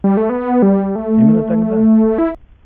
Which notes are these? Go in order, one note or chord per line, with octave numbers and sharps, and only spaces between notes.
G3
A3
B3
G3
A3
E4